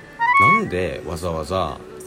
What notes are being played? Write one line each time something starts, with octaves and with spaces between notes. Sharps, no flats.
A#5
B5
C#6